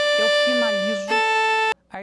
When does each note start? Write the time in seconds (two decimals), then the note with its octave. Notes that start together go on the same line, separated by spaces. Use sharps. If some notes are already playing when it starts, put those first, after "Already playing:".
Already playing: D5
1.09 A4